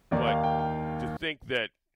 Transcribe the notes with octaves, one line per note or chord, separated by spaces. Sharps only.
D#2 D#3 A#3 D5
F5
G5
G5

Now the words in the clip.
But to think that,